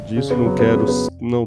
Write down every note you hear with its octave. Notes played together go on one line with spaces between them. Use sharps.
C#3
B3
F#3
B3
C#3
B3